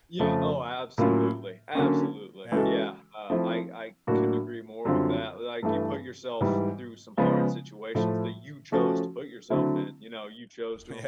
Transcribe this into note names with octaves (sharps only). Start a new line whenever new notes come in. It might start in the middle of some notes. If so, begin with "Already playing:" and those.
F2 C#3 F3 A3
A2 F#3 A#3 C#4 F4
D3 F#3 A#3 C#4
E3 G#3 C#4 F#4 A4
F3 A3 C4 E4
A2 F#3 A#3 D4 F#4
F#2 D3 G3 C4 F4
G2 E3 A3
G#2 E3 G3
C#3 F3 G#3 B3
A2 F3 A3
F3 A3 C#4 F#4 A4
D3 F#3 A3 C4 E4